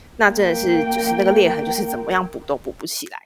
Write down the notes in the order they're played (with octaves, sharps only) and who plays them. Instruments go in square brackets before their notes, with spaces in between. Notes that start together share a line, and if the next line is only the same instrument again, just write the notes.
[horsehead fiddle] A#3 G5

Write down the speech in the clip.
那真的是就是那个裂痕，就是怎么样补都补不起来。